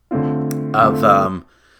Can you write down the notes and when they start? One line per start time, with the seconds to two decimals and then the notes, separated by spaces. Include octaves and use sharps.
0.11 D3 A3 C4 F4
0.82 D3 A3 C4 F4